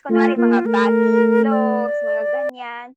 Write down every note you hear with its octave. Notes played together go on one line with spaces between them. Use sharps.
A3 F4
A#3 F4
A3 A#4
D5